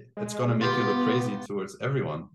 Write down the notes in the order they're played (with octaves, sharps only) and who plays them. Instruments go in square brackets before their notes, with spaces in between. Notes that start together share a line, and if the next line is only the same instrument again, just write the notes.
[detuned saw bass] G#3
[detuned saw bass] B3 [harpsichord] F4 G4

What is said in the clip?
it's going to make you look crazy towards everyone.